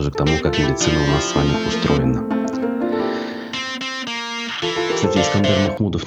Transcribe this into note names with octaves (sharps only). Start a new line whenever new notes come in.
A4
C4 G4 A#4
F4 A4
A3
E4 G4
F3 D4 F4
E4 G4
A3 C4
A3
A#3
A3 C4
A3
A3 C4
A3
C4
A#3
D4 F4
A4
E4 G4
C4
C4
A#3
E3 F4 A4
F4 A4
G4 A#4
A4 C5
D3 D5 F5
D3 C5 E5